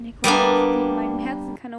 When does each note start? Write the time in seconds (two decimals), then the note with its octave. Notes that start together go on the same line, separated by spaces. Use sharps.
0.24 G3 A#3 B3 D4